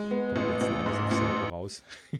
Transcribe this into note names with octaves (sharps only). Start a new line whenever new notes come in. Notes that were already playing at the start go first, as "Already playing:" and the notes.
Already playing: G#3
B3
A1
A1
G#2
A1